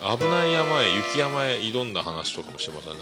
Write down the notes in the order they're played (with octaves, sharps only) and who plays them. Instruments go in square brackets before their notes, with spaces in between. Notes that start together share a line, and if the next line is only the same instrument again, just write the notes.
[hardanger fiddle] F4 D5 [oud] B4 [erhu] E5